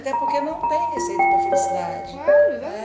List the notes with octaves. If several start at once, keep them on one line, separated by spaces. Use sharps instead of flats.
A#5
A5
A#5
F4
G5
C#5
D5